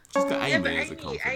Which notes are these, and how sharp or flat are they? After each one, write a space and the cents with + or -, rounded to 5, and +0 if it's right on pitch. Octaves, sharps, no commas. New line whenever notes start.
C#4 +20 C#5 +0 A5 -20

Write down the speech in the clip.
She's got Amy yeah, but Amy as a Amy, confidant.